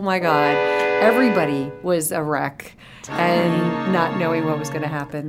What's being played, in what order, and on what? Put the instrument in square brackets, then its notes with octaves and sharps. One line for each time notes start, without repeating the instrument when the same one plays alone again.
[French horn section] B3 D4 G#4 B4
[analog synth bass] C#3 [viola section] A#3 C#5 A5 [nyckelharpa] D#4